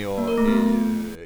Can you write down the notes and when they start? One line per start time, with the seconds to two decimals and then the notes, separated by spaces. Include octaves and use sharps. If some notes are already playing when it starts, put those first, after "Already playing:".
0.18 A#3
0.28 A#4
0.38 A3
0.48 B3
0.58 A3